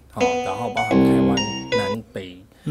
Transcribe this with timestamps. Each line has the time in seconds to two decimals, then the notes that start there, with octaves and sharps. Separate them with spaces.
0.21 B3
0.77 F#5
0.91 C2
1.37 A#5
1.72 B4